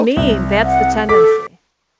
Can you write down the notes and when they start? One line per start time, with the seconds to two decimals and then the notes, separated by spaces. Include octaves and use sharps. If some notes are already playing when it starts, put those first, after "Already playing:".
0.17 C2
0.64 F#5
1.09 A4 D6 B6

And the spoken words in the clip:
is mean. That's the tendency.